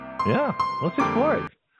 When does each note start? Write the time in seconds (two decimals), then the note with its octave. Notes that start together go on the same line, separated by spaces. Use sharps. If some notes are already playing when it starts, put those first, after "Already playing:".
Already playing: C2 C3 A#3
0.19 C6
0.60 C6
1.00 F2 D3 G3 A#3 D6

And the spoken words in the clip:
Yeah, let's explore it.